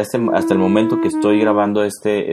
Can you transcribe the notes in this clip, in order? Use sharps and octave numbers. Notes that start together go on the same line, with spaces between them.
F4
E4
E4
D#4